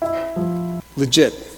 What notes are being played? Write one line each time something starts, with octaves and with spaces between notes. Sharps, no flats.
E4
F3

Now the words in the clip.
legit,